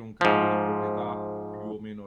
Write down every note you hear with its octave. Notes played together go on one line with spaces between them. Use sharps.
G#2 F3